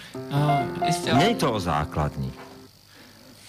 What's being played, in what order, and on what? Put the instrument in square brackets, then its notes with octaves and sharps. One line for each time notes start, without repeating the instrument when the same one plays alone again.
[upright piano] C3
C2
[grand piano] F5
[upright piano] F3
[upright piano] F3 [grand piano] F5
[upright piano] C3
[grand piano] F5
[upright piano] C4